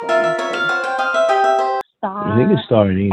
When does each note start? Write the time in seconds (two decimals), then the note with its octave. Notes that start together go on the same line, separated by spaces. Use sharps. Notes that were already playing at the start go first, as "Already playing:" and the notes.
Already playing: A#4
0.09 F4 E5
0.24 E5
0.38 C#5 E5
0.53 F5
0.69 C5 F#5
0.84 G5
0.98 D#5 F5
1.14 E5
1.29 G4 D#5
1.44 E5
1.59 C5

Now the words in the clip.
Let's see. I think it's star anise.